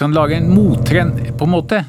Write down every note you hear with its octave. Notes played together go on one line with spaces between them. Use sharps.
F1 A#2